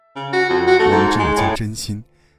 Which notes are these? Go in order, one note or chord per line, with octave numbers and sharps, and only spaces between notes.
C#3
F#4
F2
F#4
A3
G#2
G#3
A2